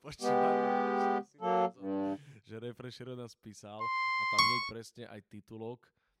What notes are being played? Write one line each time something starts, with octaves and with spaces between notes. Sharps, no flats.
G#3 B3 G4
F#3 A#3 A4
G2
C6
C#6